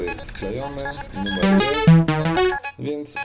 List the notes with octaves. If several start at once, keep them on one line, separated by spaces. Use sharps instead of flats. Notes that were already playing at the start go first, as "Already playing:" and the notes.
G#6
G3
G#4
A4
E3
D#3
E3
F#4